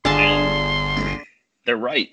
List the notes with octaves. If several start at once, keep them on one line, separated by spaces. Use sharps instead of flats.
G1 D3 G#4 F5 A5 C6